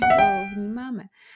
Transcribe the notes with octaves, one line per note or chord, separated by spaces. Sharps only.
F#5
E5
G5